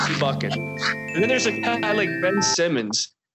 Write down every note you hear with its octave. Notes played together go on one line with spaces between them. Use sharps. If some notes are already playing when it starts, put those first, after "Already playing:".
Already playing: G2 D3 A3 C4
A3 C4 F4 A4 D7
A#6
C7
E7
A2 G3 C4 E4 D7
C7
C3 E3 G3 A#6
A6
G6
E6
A2 G3 C4 A5